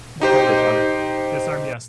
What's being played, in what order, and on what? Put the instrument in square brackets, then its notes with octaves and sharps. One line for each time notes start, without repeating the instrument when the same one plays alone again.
[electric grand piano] D#4 G4 C5